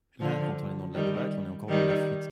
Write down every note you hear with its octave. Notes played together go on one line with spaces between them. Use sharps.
D3 F3
D#3 G3
D#3 G3